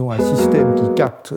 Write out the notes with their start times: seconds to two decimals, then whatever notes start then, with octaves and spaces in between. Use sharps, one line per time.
0.19 G#3 B3
0.38 F#3 A#3
0.58 F#3 A#3